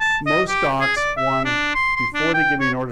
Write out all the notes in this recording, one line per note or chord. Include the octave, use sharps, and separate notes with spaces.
A5
D#5
G4
G#4
D5
E5
D4
C6
C6
D4
G5
C#5